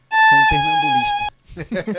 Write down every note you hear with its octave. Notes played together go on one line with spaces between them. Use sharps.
A5
G#5